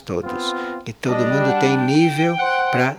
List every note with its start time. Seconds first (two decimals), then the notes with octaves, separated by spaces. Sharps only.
0.24 B3 C4 F4
1.07 G3 D4 D#5
1.48 F#5
1.78 G5
2.38 C5 F#5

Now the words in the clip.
todos, que todo mundo tem nível para